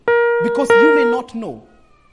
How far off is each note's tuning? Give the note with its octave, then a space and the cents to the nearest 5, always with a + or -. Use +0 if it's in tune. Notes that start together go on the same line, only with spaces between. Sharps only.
A#4 +20
A#4 -5